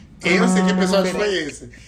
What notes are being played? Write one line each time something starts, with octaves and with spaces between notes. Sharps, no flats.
F#3